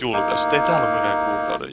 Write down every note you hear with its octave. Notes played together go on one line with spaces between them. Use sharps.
A#3 D#4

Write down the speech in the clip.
julkaisut. Ei täällä ole mikään kuukauden